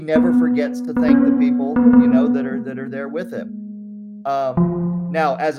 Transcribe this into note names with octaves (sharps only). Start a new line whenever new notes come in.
B3
B3
C#4
B3
B3
A#3
B3
G#3
A#3
G#3
F3